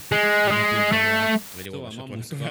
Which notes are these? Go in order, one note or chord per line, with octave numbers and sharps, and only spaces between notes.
G#3
G3
G#3
A3